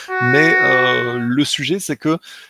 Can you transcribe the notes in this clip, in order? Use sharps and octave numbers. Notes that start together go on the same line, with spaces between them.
F#4